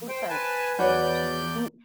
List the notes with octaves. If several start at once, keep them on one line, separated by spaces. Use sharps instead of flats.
C5 G5
B4 G#5 A5
E2 F#4 B4 C#5 D5 G6